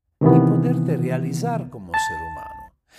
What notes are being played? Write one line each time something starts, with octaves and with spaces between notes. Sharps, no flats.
C3 D#3 E3 B3
A5